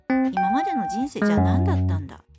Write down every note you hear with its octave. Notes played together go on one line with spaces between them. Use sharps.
C4
G5
G#3
F#2